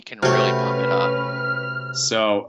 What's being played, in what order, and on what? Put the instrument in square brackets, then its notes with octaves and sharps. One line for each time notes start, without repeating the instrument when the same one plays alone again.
[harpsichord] C3 C#5 [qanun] F#3 A3 [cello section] C#4 B4 [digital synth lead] F6